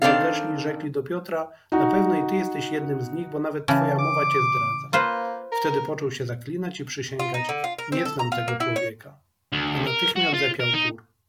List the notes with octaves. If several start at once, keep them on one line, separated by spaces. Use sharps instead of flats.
D#3 A3 C4 D4 A4 F5
D#4 F#4
C#3 E3 A5
D6
A#3 F4 B4 C5
A#4
F4
D#4
D3
F4
A#4
C4
A4
A#5
F4
A#3
E4
C#5
D2
A#4
F#4
F4
A#4
D#4